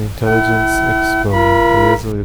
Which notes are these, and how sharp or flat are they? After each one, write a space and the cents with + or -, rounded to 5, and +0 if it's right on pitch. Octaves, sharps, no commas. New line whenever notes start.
E4 +0 F#5 +45
F4 -35 A#4 +25 B5 -20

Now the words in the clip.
intelligence explosion. Eliezer